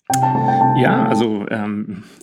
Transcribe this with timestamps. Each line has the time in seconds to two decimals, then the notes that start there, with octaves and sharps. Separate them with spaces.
0.10 C3 G5
0.23 A5
0.35 A3 A5
0.48 G5
0.61 C3 A5
0.86 A3